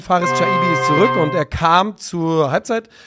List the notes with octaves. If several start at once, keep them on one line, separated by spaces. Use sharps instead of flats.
C3 B3 C5 C6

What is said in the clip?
Faris Chaibi ist zurück und er kam zur Halbzeit